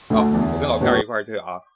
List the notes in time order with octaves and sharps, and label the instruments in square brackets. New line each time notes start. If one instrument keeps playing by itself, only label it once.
[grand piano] D2 D3
E2 E3
[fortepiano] A2 F#3 B3 F#4 C#5